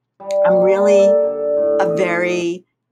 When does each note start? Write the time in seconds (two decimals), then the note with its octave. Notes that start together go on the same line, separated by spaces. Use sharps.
0.20 G3
0.53 A#3
0.71 D5
0.99 A4
1.23 D3
1.57 A2
1.90 D#5
2.23 D#5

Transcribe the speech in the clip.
I'm really a very